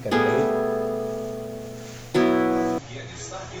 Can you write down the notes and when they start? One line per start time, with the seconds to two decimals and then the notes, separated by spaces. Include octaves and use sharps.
0.11 G3 A3 B3 G#4
2.14 F#3 B3 E4